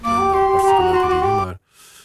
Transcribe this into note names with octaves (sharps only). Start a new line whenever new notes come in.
A#3 D6
G4
G4 C6
G4
G4 C6
A#5
F#4
F#4 C6
D6
F#4 C6
G4 D6